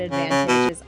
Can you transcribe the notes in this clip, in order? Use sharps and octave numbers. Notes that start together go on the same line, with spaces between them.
C#3
C#3
B2